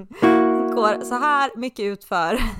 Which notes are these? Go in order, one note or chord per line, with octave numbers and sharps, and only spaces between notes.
A#3 E4 F#4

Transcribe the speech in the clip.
går så här mycket utför.